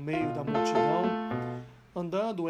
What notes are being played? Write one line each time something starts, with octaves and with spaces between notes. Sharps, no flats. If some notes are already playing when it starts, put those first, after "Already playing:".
F4
B2
A3
F4 A4
A3 F4 A4
A3
B2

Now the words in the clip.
meio da multidão, andando